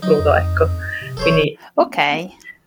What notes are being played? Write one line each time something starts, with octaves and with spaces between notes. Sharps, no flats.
F#3 D#4
F2
C3
D#1 A4 C5 C#5